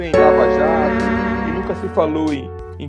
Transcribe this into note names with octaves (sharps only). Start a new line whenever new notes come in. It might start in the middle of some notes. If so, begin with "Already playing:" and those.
G2 A#3 F#4 A4 C#5